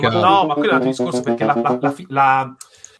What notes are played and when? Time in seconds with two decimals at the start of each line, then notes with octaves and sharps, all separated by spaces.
0.14 F3
0.28 E3
0.42 D#3
0.56 D3
0.71 C3
0.80 B2
0.85 C3
0.99 B2
1.13 B2
1.28 A#2
1.41 A2
1.55 A#2
1.69 B2
1.83 C#3